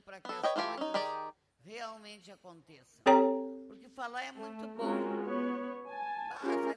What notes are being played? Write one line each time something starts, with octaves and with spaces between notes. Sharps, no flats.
B3 A4
B4 C#5 D#5 G5
E3 A3 F4 G4 G#5
C#4 D#4
D#3 D#4 G4 G#4 D5
C4 G4 A4 C#5 G5 A#5
A3
G#3 C4 C#4 F4 F#4 A#4
B3 C#5
G#5 A5
C#4 F4 G4 G#4 A#4